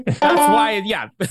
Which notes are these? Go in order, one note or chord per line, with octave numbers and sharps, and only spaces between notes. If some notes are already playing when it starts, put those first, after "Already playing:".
D4
F4
D4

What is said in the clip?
That's why, yeah.